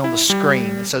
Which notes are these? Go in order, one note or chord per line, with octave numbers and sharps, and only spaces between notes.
E4
G3